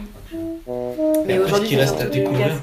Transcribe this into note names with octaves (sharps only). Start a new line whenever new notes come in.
E4
B2
D#4
G2
D#2
D4